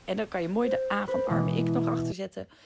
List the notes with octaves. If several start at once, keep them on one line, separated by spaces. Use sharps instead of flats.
C5
B4 C5
B2 E3 G#3